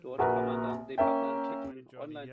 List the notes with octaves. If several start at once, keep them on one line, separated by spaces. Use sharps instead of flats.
A#1 A#2 F#4 A#4 B4
A#3 C#4 A#4 E5 G5